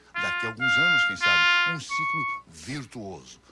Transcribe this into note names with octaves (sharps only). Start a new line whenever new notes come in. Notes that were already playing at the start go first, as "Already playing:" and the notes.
F4
F5
F4
C#6